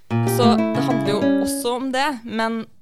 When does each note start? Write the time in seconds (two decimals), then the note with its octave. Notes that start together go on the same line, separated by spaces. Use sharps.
0.10 A#2
0.27 G4
0.43 A3
0.58 E4
0.74 C#3
0.90 E4
1.05 G3
1.21 C#4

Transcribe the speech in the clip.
Så det handler jo også om det, men